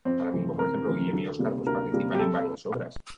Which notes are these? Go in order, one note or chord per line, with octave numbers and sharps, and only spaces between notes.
F2 C4
C3 E3 A3
F2 A#4
C3 E3 A3
D2 A4
C3 G3 A#3
D2 A#4
C3 G3 A#3
G4
C2 A4